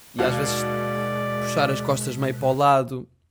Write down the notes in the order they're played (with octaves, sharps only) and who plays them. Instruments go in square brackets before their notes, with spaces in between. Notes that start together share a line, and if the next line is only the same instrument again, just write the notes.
[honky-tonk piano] D#2 F#4 F5 [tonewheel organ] B2 [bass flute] G#3 [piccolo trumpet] D5